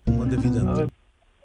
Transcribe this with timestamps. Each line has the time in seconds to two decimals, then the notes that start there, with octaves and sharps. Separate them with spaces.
0.07 C2 A#3
0.26 C4
0.38 C4
0.44 B2 B3
0.62 F#3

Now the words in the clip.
În mod evident. Uh,